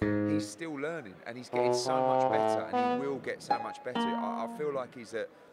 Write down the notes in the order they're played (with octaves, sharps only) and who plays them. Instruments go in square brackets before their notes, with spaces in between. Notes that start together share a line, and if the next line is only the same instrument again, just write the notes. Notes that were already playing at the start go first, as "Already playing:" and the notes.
[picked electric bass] G#2
[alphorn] B2
C3
A2
B3
[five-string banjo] G#5
A#3